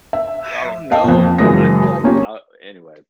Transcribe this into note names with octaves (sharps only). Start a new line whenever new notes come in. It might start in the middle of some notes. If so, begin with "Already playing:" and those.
E5
D#5 F5 G5 A5
F2 A#2
F#1 F#2 E3 G#3 D#6 A#6
A#3 C#4 F4 G4